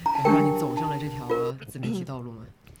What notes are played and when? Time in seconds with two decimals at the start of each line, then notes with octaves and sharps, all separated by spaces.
0.06 A#5
0.15 A5
0.25 D4 G4 A#4 G5
0.77 A5
1.30 F4 A#4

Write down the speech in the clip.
然后让你走上了这条自媒体道路吗？